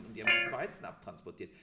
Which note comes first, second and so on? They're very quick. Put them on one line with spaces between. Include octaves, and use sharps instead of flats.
D5 F4 C#5